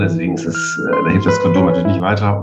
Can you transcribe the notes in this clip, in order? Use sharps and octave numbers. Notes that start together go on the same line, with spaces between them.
E3
F6
C6
G#2
B4
C#4
E4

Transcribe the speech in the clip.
Deswegen ist es, äh, da hilft das Kondom natürlich nicht weiter.